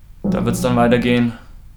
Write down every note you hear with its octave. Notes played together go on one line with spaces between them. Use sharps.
A#1 F#3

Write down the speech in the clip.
Da wird es dann weitergehen.